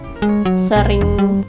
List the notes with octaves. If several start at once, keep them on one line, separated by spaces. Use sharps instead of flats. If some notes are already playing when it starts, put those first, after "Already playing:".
G#3
F#3
B1
E1
G3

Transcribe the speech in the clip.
sering